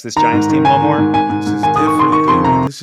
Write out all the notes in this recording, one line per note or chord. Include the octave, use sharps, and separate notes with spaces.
D#3 A#5
G#2
D#3
D#3 G#5
D#3
G#2
G#2 G#5
G#2
G#2
D#3 G#5
D#3 D#6
C#6
D#3 C6
D#3 C#6
F2 C6
C3 A#5